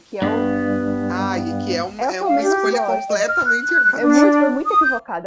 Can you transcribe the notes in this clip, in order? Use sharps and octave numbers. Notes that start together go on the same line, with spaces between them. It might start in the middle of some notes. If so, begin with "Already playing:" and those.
G2 B3
F5
G4
G5
D#5
F6
F#6
D4
D#6
G6